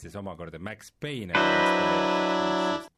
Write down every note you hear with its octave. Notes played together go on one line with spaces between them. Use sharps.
F#3 D4 E4 B4 C5 D#5